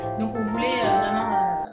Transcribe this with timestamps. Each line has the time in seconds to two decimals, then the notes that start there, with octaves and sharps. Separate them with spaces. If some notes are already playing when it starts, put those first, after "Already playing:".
Already playing: A2 F3 A3 G4
0.35 A4
0.48 A#4
0.54 F4
0.60 D#4
0.72 F4
0.83 D#3 A3 D4 G4
0.95 A4
1.07 A4
1.19 A#4
1.31 G4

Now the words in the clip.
Donc on voulait vraiment.